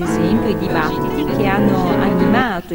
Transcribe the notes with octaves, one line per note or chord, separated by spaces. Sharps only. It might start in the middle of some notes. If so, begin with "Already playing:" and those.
G#2 E3 A3
G#2 E3 A3
D3 F#3 B3 E4
D3 F#3 B3 E4
C3 E3 A3 C#4
C3 E3 A3 C#4
B2 G#3 C#4
B2 G#3 C#4